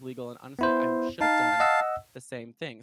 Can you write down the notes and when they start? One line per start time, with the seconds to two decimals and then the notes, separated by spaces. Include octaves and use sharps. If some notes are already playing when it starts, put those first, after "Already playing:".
0.59 B3 E4 C5
1.21 D#4 F5 A5
1.60 D#5 F#5 E6